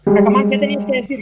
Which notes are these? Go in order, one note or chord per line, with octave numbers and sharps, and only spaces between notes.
G3 G#3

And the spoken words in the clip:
Cacamán, ¿qué tenías que decir?